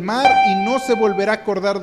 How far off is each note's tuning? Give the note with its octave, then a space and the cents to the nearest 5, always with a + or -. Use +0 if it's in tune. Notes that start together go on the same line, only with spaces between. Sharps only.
G5 -15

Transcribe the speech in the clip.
mar y no se volverá a acordar